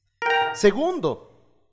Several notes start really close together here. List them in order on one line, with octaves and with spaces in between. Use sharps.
A#4 G5 A#5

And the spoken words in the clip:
Segundo,